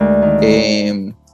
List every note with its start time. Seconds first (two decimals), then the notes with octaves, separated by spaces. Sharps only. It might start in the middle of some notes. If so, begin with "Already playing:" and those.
Already playing: D2 G#3 A#4
0.22 D#3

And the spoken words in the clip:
Em,